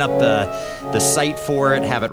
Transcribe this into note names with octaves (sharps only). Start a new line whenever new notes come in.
C#3 F#3 A3 C#4 B4
C#5
D#5
E5
D#5
C#3 F#3 A3 C#4
C#3 F#3 A3 C#4